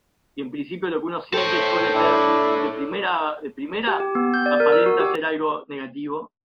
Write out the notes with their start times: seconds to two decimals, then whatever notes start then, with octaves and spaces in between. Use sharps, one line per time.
1.34 A4 C5 C#5 G5
1.94 D4 E4
3.87 G4
4.00 G4
4.15 B3
4.34 G6
4.46 D5
4.60 A#4
4.72 E6
4.86 F#4
5.00 G4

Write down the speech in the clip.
y en principio lo que uno siente suele ser de primera, de primera aparenta ser algo negativo,